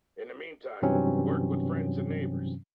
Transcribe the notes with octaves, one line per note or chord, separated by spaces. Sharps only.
G2 C3 E3 F#3 C4 C#4